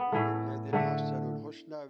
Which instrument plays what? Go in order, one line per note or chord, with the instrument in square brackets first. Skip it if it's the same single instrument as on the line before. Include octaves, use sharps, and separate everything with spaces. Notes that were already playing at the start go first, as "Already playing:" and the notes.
Already playing: [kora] B3
A2 E3 A3
D3 A3